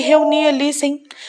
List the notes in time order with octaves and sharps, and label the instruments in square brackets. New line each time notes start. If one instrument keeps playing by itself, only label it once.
[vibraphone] D#5
E5
A5